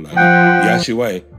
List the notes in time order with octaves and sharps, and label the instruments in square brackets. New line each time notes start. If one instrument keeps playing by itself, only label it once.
[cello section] F3 [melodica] F#5 G5